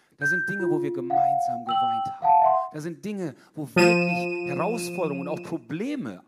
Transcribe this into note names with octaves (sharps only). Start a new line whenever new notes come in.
G6
F4
F5 F#5
G5 E6 F#7
F5 F#5 A5
E5 F#5 C6
F3 D#7 E7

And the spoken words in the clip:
Das sind Dinge, wo wir gemeinsam geweint haben. Das sind Dinge, wo wirklich Herausforderungen und auch Probleme